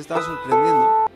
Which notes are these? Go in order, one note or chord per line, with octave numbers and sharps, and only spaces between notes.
B4 D#6 E6
A4